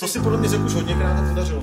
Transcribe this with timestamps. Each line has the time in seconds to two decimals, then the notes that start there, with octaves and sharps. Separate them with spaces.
0.16 G#1
0.85 D2